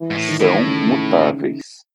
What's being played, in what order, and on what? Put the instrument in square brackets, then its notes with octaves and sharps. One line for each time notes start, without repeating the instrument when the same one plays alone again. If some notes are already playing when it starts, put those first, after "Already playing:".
Already playing: [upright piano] E3
[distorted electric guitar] G#2
A2
[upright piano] D#3
[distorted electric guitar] A2
[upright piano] C#3